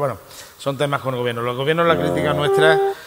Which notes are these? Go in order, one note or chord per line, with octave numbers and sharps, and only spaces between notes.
F2
G4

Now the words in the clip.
bueno, son temas con el gobierno. Los gobiernos, la crítica nuestra